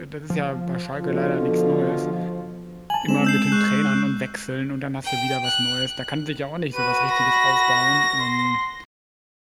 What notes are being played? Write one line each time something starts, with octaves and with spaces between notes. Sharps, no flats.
F3
B2 D3 F4
G#5 A5 F#7
G#3 C4 E7
E6 G6 C7
G#3 C#6 F#6
G5
F#6
F#4 B4 D#7
B5 A#6
C6